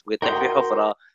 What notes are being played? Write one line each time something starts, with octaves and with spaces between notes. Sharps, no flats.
F#4 A#4 G5 C6 D#6